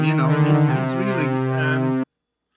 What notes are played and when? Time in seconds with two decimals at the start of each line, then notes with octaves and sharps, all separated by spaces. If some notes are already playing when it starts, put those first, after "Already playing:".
Already playing: D#3
0.29 D3
0.67 C3
1.06 C3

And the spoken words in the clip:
You know, he's he's really. Um,